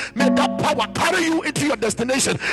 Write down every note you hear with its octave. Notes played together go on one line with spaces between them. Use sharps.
G3 B3 C#5 C#6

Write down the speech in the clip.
May that power carry you into your destination